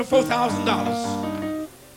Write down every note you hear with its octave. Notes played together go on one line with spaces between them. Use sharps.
D#3
D#4
G2
A#3
A#3
G2
D#4
D#4